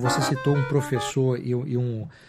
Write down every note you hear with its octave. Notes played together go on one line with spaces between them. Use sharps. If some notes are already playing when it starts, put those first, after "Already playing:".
B3 C#4 D4 F4 A5
G2 C#4 D#4 E4 D#5 G5
C5
A#4 B4
D4
G#4 D5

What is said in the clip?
Você citou um professor e, e um,